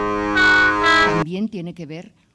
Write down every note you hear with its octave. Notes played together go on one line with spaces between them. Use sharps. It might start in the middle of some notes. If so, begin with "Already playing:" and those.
Already playing: G#2
F#4
E4